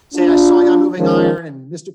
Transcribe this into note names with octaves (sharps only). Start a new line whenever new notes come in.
D4 F4
D#3 F3 G#3 C#4 F4 A#4